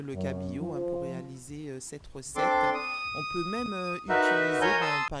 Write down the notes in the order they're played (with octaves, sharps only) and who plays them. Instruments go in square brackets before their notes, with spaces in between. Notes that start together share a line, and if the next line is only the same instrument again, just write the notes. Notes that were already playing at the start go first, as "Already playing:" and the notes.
[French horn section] F#2
F3
[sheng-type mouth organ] C4 D4 A4 C6 D6
D#6
D#4 F#4 A#4 B4 E5
A#4 C#5 G#5 A#5 G6
A5 C6 D#6 E6